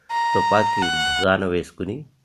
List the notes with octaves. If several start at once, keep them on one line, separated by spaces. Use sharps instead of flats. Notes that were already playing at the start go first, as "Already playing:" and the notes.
A#5
F#5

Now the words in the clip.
తుపాకీ భుజాన వేసుకుని